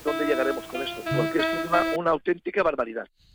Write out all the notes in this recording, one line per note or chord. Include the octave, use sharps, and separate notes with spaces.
E4
F4
E4
E4
E4